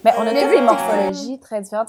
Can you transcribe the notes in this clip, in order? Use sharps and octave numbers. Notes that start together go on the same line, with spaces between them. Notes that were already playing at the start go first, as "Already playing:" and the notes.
A#3 C#5
F5
C#4 F#5
G5
A#3 G#5
F#3 A#5
G#5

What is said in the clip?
Mais on a Mais toutes des que morphologies très différentes.